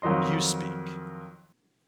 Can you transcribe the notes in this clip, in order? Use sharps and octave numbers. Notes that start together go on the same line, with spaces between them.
F2 D#3 F#3 D#5 C6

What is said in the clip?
you speak.